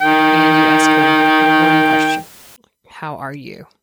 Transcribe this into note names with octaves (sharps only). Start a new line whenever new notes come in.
D#3 G5